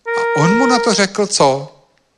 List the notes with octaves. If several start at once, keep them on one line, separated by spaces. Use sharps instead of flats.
A#4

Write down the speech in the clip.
A on mu na to řekl, co?